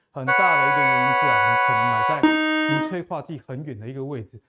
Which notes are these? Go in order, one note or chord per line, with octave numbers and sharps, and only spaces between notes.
B4 C#5 F#5
D#4 D#5